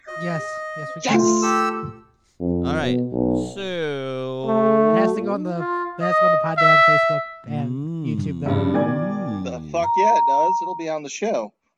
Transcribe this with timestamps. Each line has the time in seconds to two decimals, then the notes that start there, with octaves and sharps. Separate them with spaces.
0.07 D#5
1.11 A3 F4
1.42 G4 A4 E6
2.40 F2
2.82 B2
3.12 B1
4.46 A3
5.59 F4
6.01 D#5
6.58 E5
8.46 G2 C#3
8.73 B2 D#3 D5 G#5 G#6
9.84 A#5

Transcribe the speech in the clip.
Yes. Yes, we can. Yes. All right. So It has to go on the it has to go on the Poddam Facebook and YouTube though. though. The fuck yeah, it does. It'll be on the show.